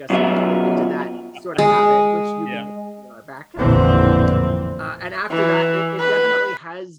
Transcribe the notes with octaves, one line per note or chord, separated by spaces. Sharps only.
F#2 B2 F#3 F4 E5
G#3
A1 F2 A#2 D3 E3 C4
E3
B4